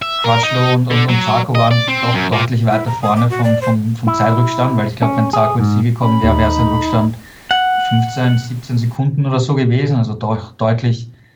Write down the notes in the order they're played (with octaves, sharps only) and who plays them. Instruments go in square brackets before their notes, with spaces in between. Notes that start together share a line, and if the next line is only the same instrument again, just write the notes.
[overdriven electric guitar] E5
A#4
D#4
D3
F#3
D#5
D5
C4
F#2
A#2
[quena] E4
A#5
D#6
D6
F#4
D5
C5
[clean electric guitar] E4
C#4
G#4
G#2
[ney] C#4 [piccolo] B5
[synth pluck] D#2 [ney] D#4
[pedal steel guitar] F#5